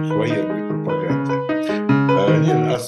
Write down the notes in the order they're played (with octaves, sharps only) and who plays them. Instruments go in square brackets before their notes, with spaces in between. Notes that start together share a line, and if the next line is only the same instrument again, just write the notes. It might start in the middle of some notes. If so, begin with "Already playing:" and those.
Already playing: [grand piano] D#3
B4
D#4
G#3
D#3
B4
C#3
B4
D#4
G#3
C#3
B4
D#3
F#4